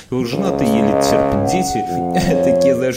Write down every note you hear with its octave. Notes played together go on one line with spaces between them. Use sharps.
C#2
D#5
F#5
F2
C#5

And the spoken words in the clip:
Его жена-то еле терпит, дети такие, знаешь,